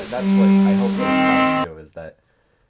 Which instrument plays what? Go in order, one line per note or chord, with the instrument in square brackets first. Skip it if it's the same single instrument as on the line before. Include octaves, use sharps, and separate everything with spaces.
[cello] G3
D#3 C4